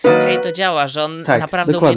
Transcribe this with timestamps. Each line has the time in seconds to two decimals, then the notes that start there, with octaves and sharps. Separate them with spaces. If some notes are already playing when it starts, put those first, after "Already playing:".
0.04 D#3 F#3 A#3 D#4 B4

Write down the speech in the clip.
hej, to działa, że on tak, naprawdę dokładnie.